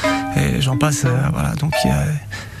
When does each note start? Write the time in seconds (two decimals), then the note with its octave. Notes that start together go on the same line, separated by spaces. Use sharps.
0.04 C#4 D#5 G5
0.73 D4
1.06 E3
1.72 D#5 E5 F#5 A5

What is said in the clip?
et, et j'en passe. voilà, donc il y a,